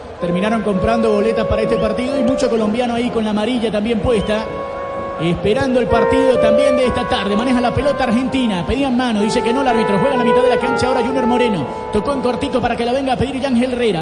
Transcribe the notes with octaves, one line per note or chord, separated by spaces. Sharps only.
G#2 D#3 F#3 A#4 C5
F#2 D3 F3 B4 C#5
A#1 A#2 G3 B3
G#1 G#2 E3 A3
A2 F3 A#3 C5 D5
A#1 A#2 F3
F#1 F2 C#3 F3 G#3
G1 F2 D3
D#2 D#3 G3 A#3 D4 B4 C#5
A2 E3 A3 D4
A#1 A2 F#3 A3
A1 A2 E3 A#4 C5
F#1 E2 C3 A#4 C5
F#2 C#3 E3 C5 D5
G#1 G#2 D#3 G3 A#3 B4 C#5
A1 A2 E3 G#3 B4 C#5
F#2 D3 F#3 A3 C#4 C5 D5
G1 F#2 D#3 G#3 C4 A#4 C5
D#2 D3 G3 A#3 D#4
A2 F#3 A#3 G4 A4
A1 A2 F3 A#3 A4 B4
A2 E3 G#3 B3 D#4 A4 B4
E2 B2 G3 A#3 D4 G#4 A#4
A2 F3 A3 G4 A4
A1 A2 F3 A#3 C#4 A4 B4
G#2 F3 G#3 C#4
C2 C3 D#3 G#3